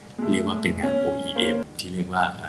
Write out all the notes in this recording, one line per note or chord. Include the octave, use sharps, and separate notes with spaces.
G#3 A3
C#4
A#3 C5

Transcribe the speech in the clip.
เรียกว่าเป็นงาน OEM ที่เรียกว่า